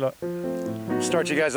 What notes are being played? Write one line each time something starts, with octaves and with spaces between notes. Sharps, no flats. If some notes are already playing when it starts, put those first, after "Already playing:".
F3
A3 C4
A2
F#3 B3 D#4 F#4
F3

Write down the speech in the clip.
Då. Start you guys